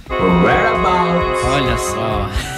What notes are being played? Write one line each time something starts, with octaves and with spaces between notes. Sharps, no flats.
C4 E4 F#4 G#4 C5 D#5